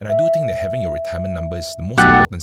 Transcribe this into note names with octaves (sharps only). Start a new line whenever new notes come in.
E5
B1 A3 G4 F#5 A6